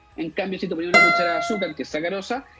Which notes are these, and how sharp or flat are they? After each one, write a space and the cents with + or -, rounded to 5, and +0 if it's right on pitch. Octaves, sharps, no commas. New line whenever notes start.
F5 -25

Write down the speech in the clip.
En cambio, si tú pones una cuchara de azúcar que es sacarosa,